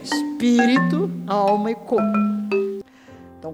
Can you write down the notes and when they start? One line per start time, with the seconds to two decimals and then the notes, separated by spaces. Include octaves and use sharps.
0.12 D4
0.59 B3
0.76 F3
1.48 G#5
1.98 G#3
2.15 G#3
2.52 G4